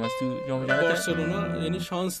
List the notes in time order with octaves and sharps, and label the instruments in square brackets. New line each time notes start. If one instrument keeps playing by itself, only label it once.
[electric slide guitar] C5
[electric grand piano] D5 E5 F#6
[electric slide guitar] E2 F3